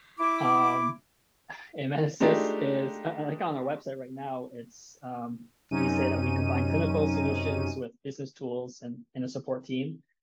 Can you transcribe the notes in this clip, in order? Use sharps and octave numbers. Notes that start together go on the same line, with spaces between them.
E4 D6
G#3 A3 D4 D#4 F4 G4
F#2 C3 C#4 D#4 D#7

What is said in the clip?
Um, and is, I think on our website right now, it's um, we say that we combine clinical solutions with business tools and, and a support team